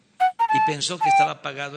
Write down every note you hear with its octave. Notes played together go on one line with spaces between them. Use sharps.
F#5
A#5
A5
A5
G5